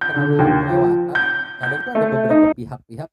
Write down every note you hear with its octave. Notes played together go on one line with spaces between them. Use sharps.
G6
D3
D#2
F3
G6
G6
A3
D#4